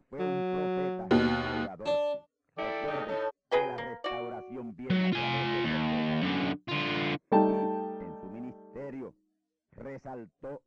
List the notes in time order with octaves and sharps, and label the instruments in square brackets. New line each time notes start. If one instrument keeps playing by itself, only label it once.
[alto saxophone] F#3
[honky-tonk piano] D#2 B2
[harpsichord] D4
[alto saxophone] E4 [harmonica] A4 D5 G5
[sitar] G2 C#3 [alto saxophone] D#4
[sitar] A2 A4 [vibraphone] C#5
[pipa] F#3 G#4 B4 G5
A#3
F#4 D5
[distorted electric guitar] F#3
F4 G#5
D#2
F#2 D3
D3 F4
[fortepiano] G3 A3 D#4 G5 A5